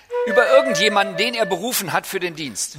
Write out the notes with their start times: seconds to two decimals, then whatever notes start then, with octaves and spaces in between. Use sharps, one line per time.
0.10 B4
0.27 D5
0.44 E5
0.66 D5
0.89 E5
1.03 E5
1.12 D5
1.31 C#5
1.34 D5